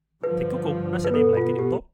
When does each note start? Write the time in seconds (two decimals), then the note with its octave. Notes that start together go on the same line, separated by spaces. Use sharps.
0.23 G2 D3 F3 B4
1.05 B4
1.14 B2 B3 A4
1.37 F4
1.59 G4